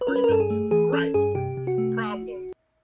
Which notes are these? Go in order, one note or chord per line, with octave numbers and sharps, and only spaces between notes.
B4
C#4 A#4
B4
A#4
G2 A4
G#4
A3
E3 G#4
C#4 A4
G2 G#4
C3 G4
C3
F#4
A3